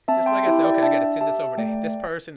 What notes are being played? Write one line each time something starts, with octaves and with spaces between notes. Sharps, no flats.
C4 E5 A5
G5 C6
E4 G4 E5 A5
D5 G5
D4 E5 A5
G4 E5 A5
A3 D5 G5